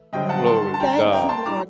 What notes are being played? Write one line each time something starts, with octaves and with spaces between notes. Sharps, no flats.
G2 D3 F#3 C4 D#5 G5
F#5 A5
A5 C6
A5
G5 A#5
G5 A#5
A5 C6
A2 G3 D4 A#5 D6